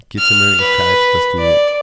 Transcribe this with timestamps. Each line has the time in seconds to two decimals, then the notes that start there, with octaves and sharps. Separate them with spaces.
0.18 F6
0.61 B4
1.38 D5